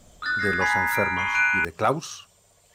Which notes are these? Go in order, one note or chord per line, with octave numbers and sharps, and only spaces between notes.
D#6 F6 F#6 A6
D#6 G#6 A#6 C7
G#5 A#5 B5 G#6 B6 C7
F6 D7
B5 C#6 D#6 C7 D#7 G7
F#6 D7 D#7 F7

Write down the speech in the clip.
de los enfermos y de Klaus